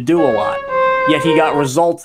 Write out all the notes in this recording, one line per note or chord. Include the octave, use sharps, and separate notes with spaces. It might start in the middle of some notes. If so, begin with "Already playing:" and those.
C#5
C5
A#4